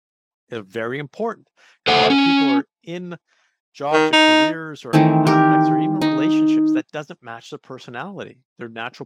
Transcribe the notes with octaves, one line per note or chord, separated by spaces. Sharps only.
A4 C5 F#5
C#4
D#3
D#4
D#3 E3 A3 C4
G4 A#4
D#4